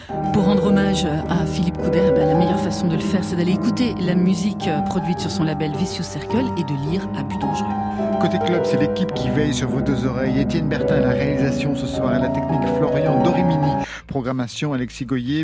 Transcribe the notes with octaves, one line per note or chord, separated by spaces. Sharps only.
D#2 D#3 G3 G5
G5
B4
A#4
D#2 D#3 G3
D#2 D#3 G3
D#2 D#3 G3 B4
B4
C#5
G5
G#2 E3 G3 G#5
G#2 E3 G3
G#2 E3 G3
G#2 E3 G3
G2 G3 G5
G5
G#5
G2 G3
G2 G3
G2 G3 A#5
G#2 G3
A#5
G#2 G3 G#5
G5
G#2 G3 E5
G5
G5
A#4
G#2 G3 B4
C#2 B2 G3
C#2 B2 G3
C#2 B2 G3
B4
C#2 B2 G3 C#5
E2 C#3 G3
E2 C#3 G3 D#5
E5
A#5
A#5
E2 C#3 G3 G#5
B4
D#5
C#5
E2 C#3 G3 G5
A#5
G#5
A#5
C#3 G3 G#5